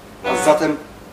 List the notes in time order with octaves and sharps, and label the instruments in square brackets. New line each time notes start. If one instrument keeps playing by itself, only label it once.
[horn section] G2 F#3 B3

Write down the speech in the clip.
A zatem